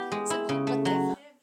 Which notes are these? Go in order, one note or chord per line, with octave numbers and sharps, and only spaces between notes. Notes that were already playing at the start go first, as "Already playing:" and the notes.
Already playing: B3 E4 G4
G#3
E4
C#3
A3
F#3